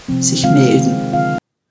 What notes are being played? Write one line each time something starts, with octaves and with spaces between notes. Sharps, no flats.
C3 F3 C4
D#3 G#3 C4 F4 F5
D#3 G#3 C4 F4
D3 F3 C4 F4 F5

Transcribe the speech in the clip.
sich melden.